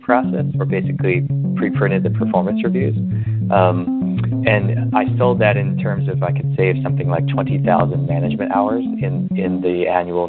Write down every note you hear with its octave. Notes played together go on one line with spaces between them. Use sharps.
C4
F#3
C#3
C#3
F#3
C#3
C#3
C#3
C#3
F#3
C4
C#3
F#3
A2
A3
F#3
A3
F#3
A2
F#3
A2
A2
F#3
A2
C4
C4
F#3
A#2
C4
A#2
A#2
C4
C4
A#2
F#3
A#2
C#3
F#3
C#3
C#3
C#3
C#3
C#3
C#3
C4
C#3
C#3
C#3
C4
C#3
A3
C#3
C#3
C#3
A3
C4
C4
C4
A3
C#3
F#3
F#3
C#4